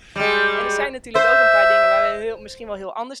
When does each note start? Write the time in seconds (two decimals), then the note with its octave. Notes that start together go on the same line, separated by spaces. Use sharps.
0.16 G3 G#3
1.15 C5 E5